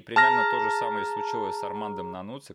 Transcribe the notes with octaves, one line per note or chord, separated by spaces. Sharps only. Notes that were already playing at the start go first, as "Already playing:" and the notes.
G#4 A5 A#5 F6 A#6